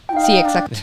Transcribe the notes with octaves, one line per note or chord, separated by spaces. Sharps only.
F4 G5
D#4 F5
G5
D4